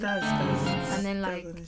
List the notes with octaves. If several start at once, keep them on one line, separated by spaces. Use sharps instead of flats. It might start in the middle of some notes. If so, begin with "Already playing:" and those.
G5
D3 A3 D#4
G2 C#3 C4
F2 F5
C4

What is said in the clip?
that's that's and then like